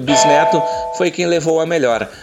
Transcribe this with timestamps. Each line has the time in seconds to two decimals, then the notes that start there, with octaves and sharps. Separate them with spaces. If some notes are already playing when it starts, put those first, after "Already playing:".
0.08 B4 D#5 E5 G5 A5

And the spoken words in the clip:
Bisneto, foi quem levou a melhor.